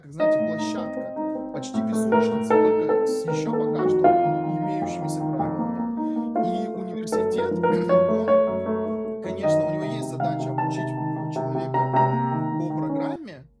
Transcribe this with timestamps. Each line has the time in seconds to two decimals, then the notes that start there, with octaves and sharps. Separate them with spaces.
0.19 D#4 D#5
0.39 A2
0.58 D#4
0.77 C4
0.97 C4
1.16 D#4
1.35 C4
1.54 C4
1.74 A2
1.93 A3
2.12 A2 A#4
2.31 A2
2.50 D#4 A4
2.70 D#4
2.89 C4 A4
3.08 C4
3.28 D#3 A#4
3.46 A#3
3.53 A4
3.66 D#3
3.79 F#4
3.85 F2
4.04 F2 F4
4.24 D#3
4.43 D#3
4.62 D#4
4.81 F2
5.01 D#3
5.20 D#3
5.39 F2
5.59 A#3
5.78 A#3
5.97 D#4
6.16 A#3
6.35 A3 F4
6.55 A3
6.74 A3
6.93 A3
7.12 F#2 A4
7.32 F#2
7.38 A#4
7.51 F3
7.63 A#4
7.70 F3
7.89 F#2 C#5
8.08 A3
8.27 A3 C#5
8.47 F#2
8.66 A3
8.86 A3
9.05 A3
9.24 F#2
9.43 D#3 D#5
9.63 D#3
9.82 C3
10.01 C3
10.20 D#3 F5
10.39 C3
10.58 D#3 A5
10.78 C3
10.97 D#3
11.16 D#3
11.36 C3
11.55 C3
11.74 C3 A#5
11.93 C3 A#5
12.13 A#3
12.31 D#3
12.51 D#3
12.70 D#3
12.89 C#4